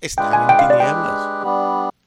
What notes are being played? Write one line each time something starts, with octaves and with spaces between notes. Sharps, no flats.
G#3 D4 F4 B4 G5
G#5
G5
F5
D5
G#3 D4 G4 B4 G5
G3 B3 D4